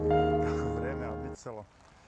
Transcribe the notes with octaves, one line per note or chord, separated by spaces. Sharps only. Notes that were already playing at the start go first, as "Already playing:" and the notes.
Already playing: D#2 D#3 G#3
F5